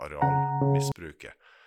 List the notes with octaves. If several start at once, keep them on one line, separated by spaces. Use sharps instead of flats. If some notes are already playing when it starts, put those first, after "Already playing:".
C#3 F#5 A#5
C#3